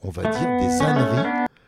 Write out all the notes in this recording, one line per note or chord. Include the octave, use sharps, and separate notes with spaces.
A3
B3
C#4
B3
A3 C#4
C#4
B3 D4